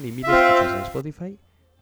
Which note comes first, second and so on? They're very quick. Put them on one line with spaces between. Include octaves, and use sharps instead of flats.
E5 F4 C4